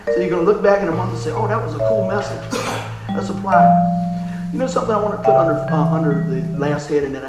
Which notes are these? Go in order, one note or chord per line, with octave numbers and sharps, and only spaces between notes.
G3 A#4 D5
G3
A#2
A#2
A2 C#5 E5
E3
A2
G3
F3 D5 F5
F3
F3
A#2
C#3 E5 G5
E3
G3
C#3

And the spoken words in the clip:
So you're going to look back in a month and say, oh, that was a cool message. Apply it. You know something I want to put under, uh, under the last heading that I